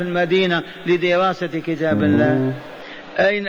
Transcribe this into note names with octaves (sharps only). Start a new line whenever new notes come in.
G#2
G2
A#2
C3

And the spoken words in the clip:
المدينة لدراسة كتاب الله؟ أين